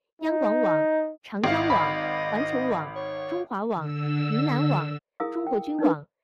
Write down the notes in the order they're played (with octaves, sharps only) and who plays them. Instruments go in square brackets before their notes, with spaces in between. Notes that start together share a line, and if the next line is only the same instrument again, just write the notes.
[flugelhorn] D#4
[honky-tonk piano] G#1 F5 [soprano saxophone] D#5
[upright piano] B5
[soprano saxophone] C#5
[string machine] D3 E6
[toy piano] E4 G#4 A#4 F5 D#6 E6
G5
D4 D#4 A#4 B4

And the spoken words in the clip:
央广网、长江网、环球网、中华网、云南网、中国军网、